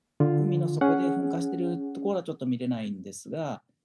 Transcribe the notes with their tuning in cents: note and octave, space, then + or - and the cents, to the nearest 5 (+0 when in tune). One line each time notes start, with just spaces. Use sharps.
D3 +0 F4 +0
C#4 +10 G#4 +0 F#5 +0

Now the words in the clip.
海の底で噴火してるところはちょっと見れないんですが、